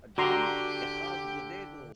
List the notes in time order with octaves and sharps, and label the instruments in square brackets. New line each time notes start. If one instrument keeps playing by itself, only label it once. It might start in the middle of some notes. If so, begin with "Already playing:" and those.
[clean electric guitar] D3 [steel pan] F#4 A#5 C6 [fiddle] G4